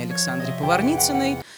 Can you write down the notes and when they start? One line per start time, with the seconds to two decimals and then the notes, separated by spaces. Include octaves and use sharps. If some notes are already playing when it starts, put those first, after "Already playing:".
Already playing: F3
0.10 C#5
0.27 C3
0.40 D#5
0.45 E5
0.62 E2 G5
0.72 F#5
0.80 G5
0.97 C3 F#5
1.14 F#5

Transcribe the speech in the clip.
Александре Поварницыной,